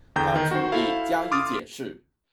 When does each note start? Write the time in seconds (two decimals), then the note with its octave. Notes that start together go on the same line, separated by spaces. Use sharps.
0.16 E2 D3 G5 A#5 G6
0.36 D#3
0.51 F#4 C5
0.72 E4 A4 F5
1.31 C6 D6 D#6 F6 A6